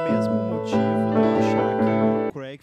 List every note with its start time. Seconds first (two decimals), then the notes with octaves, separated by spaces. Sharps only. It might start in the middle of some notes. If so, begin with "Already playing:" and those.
Already playing: B4 E5
0.09 A2
0.30 A2
0.51 A3
0.72 A2 G4 B4
0.94 A2
1.12 A3 D4
1.23 E4
1.35 A2 G4
1.47 A4
1.57 A3 G4 B4
1.79 A2
1.86 E4 A4
2.01 A3
2.15 D4